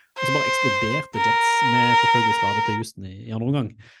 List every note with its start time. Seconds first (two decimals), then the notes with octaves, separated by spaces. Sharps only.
0.18 C5
1.17 A#4